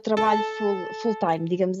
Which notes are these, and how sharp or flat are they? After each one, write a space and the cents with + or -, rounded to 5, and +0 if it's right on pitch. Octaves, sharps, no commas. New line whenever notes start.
A4 -15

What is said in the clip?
trabalho full, full time, digamos